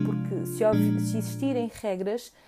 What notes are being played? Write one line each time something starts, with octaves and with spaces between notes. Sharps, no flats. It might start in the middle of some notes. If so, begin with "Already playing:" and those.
Already playing: C3 F3 G#3 D4 F4
A#2 F3 G#3 D4